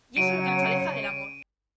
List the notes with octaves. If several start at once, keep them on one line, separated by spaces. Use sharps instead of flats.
C#3 F#3 C#5 D7 D#7